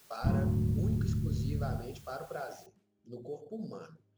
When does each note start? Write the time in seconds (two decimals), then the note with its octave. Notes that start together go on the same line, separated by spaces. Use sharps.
0.24 D#1 D2 G#2 F#3